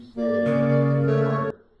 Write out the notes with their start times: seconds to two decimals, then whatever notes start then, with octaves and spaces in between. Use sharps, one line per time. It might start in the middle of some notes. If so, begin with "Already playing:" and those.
0.17 A#3 D5
0.46 C#3 A#4
1.07 A3 C#5